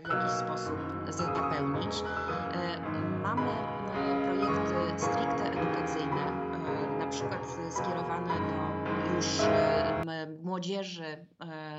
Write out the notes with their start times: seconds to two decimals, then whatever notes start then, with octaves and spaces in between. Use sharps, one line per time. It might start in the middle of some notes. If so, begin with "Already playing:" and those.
0.05 F#6
0.09 B1 B2 F#3 A#3 E6
0.65 F#1 F#2 D#3
1.19 E1 E2 C#3 F#3 A#3 E6
1.28 D#6
1.36 C#6
1.43 D#6
1.74 E1 E2 B2 G#3
2.05 F#6
2.17 E6
2.28 F#2 E3 A#3 D#6
2.83 G#1 F#2 D#3
3.37 C#2 B2 G#3 B5
3.93 C#2 C#3 G#3
4.42 D#6
4.47 F#1 F#2 E3 G#3 C#6
5.02 E1 E2 C#3 E3 A#3 C#6
5.56 D#2 C#3 E3
6.11 E2 C#3 F#3 A#3 B5
6.66 E1 E2 C#3 G#3
7.21 E1 E2 B2
7.76 E2 B2 F#3 A#3 B5
8.30 F#1 F#2 D#3 G#3 B5
8.85 F#1 F#2 D#3 G#3
9.39 E1 D#2 D#3 G#3 E5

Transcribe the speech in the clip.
w jakiś sposób zapełnić. E, mamy e, projekty stricte edukacyjne, na przykład skierowane do już młodzieży